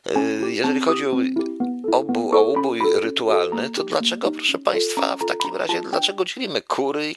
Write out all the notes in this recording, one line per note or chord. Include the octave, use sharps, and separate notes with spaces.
C#4 G#5
E4 G4
C4 A5
E4 G4 D#6
C4
E4 G4
B3
E4 A4
B3
E4 A4 C#6
C#4 B5
F#4 A4 B5
C#4
F#4 A4
A#3 A#5
D#4 G4
A#3
D#4 G4
C#4
F4 A4
C#4 A#5
F4 A4 A#5
B5
D4 A#5
F4 G#4 A5
D4 G5